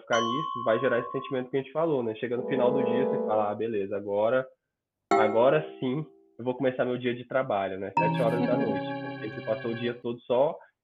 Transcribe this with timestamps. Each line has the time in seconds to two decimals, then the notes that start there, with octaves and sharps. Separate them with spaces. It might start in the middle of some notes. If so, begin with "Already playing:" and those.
0.13 C6 C#6
2.35 G3 A3 A#3 G#4 B4
5.11 E4 G4 F5 G5 E6
7.97 C3 E3 C#4 E4 C#5 G5 A#5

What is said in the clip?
ficar nisso, vai gerar esse sentimento que a gente falou, né? Chega no final do dia, você fala, ah, beleza, agora, agora sim eu vou começar meu dia de trabalho, né? Sete horas da noite, porque você passou o dia todo só